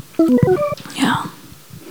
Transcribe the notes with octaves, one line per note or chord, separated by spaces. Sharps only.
E4
B3
B4
F#4
D5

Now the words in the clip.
Ja.